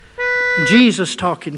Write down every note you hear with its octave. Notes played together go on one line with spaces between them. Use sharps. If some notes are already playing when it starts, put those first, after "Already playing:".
B4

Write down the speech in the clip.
Jesus talking.